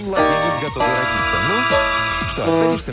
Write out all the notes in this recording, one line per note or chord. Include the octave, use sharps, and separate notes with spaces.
A#3 D#4 G4 D5 A#5 C#6
A#3 D4 E4 D5 D6 D#6 F6
A3 C#5 D#5
E3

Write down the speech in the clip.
младенец, готовый родиться. Ну, что, останешься